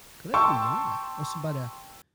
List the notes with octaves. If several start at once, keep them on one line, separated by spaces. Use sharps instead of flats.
G5 A5 C6 C#6 E6